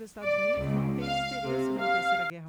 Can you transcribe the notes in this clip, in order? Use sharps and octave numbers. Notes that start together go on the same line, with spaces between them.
D5
C#2
F5
C3
F5